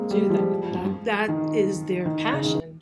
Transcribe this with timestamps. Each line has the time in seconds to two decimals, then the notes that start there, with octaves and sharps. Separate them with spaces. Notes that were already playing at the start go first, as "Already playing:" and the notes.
Already playing: G#3 A#3 C4
0.11 G3
0.30 F3
1.28 D#3
2.06 D#3
2.33 C#3
2.45 D#3